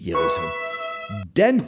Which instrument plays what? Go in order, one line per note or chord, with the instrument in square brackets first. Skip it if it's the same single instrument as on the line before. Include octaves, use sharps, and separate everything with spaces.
[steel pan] B4 C#6 [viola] E5